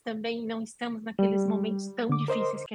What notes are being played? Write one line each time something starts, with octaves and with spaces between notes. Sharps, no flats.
G3
D3 D6
A#4 C5 D#5 C6